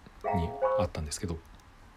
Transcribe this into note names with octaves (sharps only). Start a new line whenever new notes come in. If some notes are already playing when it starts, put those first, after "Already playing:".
G#4 E5 F5 G5 A#5
G#4
C5 G#5 B5 C#6 E6